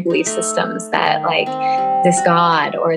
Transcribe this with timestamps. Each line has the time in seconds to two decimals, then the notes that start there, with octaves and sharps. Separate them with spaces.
0.10 D#4
0.26 A3
1.06 D#3
1.46 C4
1.78 G3
2.17 F#4
2.52 E5